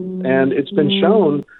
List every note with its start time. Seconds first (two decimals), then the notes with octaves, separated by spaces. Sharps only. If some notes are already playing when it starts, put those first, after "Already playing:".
Already playing: F#3
0.71 G3